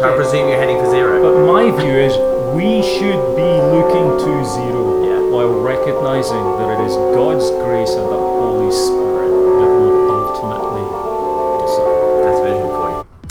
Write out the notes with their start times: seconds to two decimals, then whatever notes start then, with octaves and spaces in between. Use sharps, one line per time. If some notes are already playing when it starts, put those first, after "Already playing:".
Already playing: C4 D#4
0.08 G4 C5
0.24 A3
0.40 D#4 F#4
0.56 A3
0.72 D#4 F#4
0.87 A#3
1.04 D4 F#4 C5
1.19 A#3
1.35 D4 F#4 C5
1.52 G3
1.67 C4 G4
1.84 G3
2.00 C4 G4
2.16 C4
2.31 F#4 A#4
2.47 C4
2.63 F#4 A#4
2.79 G3
2.95 C4 G4
3.11 G3
3.26 C4 G4
3.42 F#3
3.58 A3 D4
3.74 F#3
3.90 A3 D4
4.05 A#3
4.22 D4 F#4
4.38 A#3
4.54 D4 F#4
4.70 A#3
4.85 D#4 A4 D#5
5.02 A#3
5.17 D#4 A4 D#5
5.32 D#4
5.48 G4 C5
5.65 D#4
5.81 G4 C5
5.96 A#3
6.13 F#4 A4
6.28 A#3
6.44 F#4 A4
6.60 F#3
6.76 C4 F#4 A#4
6.92 F#3
7.09 C4 F#4 A#4
7.23 C4
7.40 F#4 A4
7.55 C4
7.71 F#4 A4
7.87 F#3
8.04 A#3 D#4 F#4
8.19 F#3
8.35 A#3 D#4 F#4
8.52 C4
8.67 F#4 A#4 D#5
8.83 C4
8.98 F#4 A#4 D#5
9.15 F#3
9.31 A3 D4
9.46 F#3
9.62 A3 D4
9.78 D4
9.94 G4 D5
10.10 D4
10.27 G4 D5
10.43 G3
10.58 A#3 F#4 A4
10.73 G3
10.90 A#3 F#4 A4
11.05 A3
11.21 D4 G4 C5
11.38 A3
11.53 D4 G4 C5
11.69 D#4
11.85 F#4 A4 D#5
12.01 D#4
12.17 F#4 A4 D#5
12.32 D4
12.49 G4 D5
12.64 D4
12.81 G4 D5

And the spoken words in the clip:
I depth. presume you're heading for zero? But my view is we should be looking to zero Yeah. while recognizing that it is God's grace and the Holy Spirit that will ultimately decide. That's vision for you.